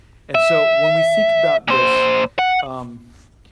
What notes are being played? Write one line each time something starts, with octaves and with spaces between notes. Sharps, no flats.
E5
A#2 C5
F#5